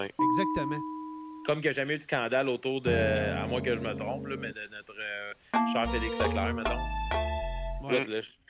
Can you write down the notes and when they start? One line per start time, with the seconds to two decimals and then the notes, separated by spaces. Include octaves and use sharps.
0.19 D#4 B5
2.85 F2 C#3 G#3 A#3 C#5 E5
5.54 A#3 B3 E4 A5
5.85 B1 A#4 B4
6.20 E2 G#4 C#5
6.65 G#1 D#3 A#3 E5 A5
7.11 D2 F3 A3 E5
7.41 F1